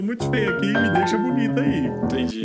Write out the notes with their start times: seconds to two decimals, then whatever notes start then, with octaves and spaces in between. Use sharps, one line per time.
0.20 C#2
0.38 A#3
0.47 F6
0.57 C#3
0.75 G2 G6
0.93 F3 G5
1.02 A5
1.11 F3
1.30 C#3
1.48 C#3
1.66 E2
1.84 E1
2.03 E2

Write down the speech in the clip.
muito feio aqui e me deixa bonita aí. Entendi.